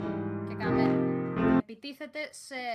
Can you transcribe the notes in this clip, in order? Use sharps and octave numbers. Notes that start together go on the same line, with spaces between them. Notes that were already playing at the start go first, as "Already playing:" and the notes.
Already playing: G#2 E3 G3
C3 F3 A#3 D#4 G4
C3 F3 A3 C4